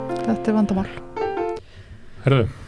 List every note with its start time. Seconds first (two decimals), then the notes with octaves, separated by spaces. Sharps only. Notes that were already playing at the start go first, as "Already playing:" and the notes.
Already playing: C3 A3 C4
0.09 F4
1.16 A4
1.21 G4
1.37 F4 A4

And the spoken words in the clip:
þetta er vandamál Herðu,